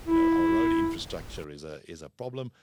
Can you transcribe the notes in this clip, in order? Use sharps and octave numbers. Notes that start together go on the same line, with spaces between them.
E4